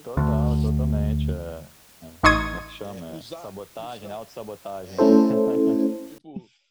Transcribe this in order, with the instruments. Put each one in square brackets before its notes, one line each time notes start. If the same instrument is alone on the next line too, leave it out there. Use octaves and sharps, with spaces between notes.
[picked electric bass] D2
[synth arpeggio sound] A1 D#4 C6 C#6 D#6 G#6
[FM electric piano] A3 C#4 E4 A4 C5